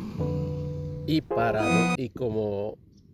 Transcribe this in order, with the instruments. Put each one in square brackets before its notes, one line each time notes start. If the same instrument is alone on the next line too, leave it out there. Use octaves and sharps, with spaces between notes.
[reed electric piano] F2 D3 B4
F4 G#4 C5
[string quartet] F3 B3 D#6 [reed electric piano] E4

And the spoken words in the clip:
Y para no, y como